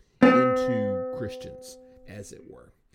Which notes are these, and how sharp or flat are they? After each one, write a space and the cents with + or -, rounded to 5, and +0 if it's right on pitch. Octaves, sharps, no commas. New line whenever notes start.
C4 -40